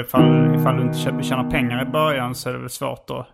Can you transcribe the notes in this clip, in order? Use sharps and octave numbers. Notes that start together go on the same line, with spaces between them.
B2 D#3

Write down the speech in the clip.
Ifall, ifall du inte tjä- tjänar pengar i början så är det väl svårt då.